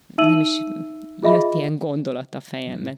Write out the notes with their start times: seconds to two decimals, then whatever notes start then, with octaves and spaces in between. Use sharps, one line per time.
0.18 D#4 E5 E6 D#7 F#7
1.23 F4 G#4 D#5 E5 B5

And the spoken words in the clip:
nem is jött ilyen gondolat a fejembe, hmm.